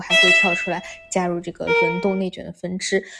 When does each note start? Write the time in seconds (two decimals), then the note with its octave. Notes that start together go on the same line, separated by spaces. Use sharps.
0.11 E5
1.67 A#4